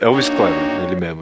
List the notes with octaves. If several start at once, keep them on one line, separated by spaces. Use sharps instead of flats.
A#3 D4 D#4 F#4 C#5 G5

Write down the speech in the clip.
Elvis Kleber, ele mesmo,